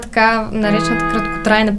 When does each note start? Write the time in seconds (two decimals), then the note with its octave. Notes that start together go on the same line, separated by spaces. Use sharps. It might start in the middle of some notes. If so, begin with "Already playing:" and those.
0.64 E3 G#4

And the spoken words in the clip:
така наречената краткотрайна